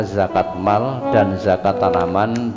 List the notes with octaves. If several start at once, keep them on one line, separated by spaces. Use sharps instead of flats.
E4
E4
C#4
B3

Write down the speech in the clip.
zakat mal dan zakat tanaman